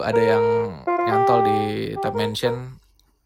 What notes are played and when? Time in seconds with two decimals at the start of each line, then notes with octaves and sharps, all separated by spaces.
0.13 A#4
0.87 F4
0.98 F4
1.12 G4
1.96 G4
2.15 A#4
2.45 A#4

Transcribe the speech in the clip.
ada yang nyantol di tab mention